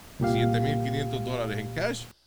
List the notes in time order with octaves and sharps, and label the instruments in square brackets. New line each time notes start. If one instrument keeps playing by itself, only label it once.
[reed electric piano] C2 A#2 G4 F5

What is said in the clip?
7.500 dólares en cash.